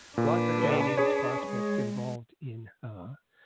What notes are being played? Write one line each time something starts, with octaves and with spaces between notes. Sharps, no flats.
A#2 D4 B4
G#4 C#5
G#3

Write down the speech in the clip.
lots of yeah. Canadiens prospects involved in uh,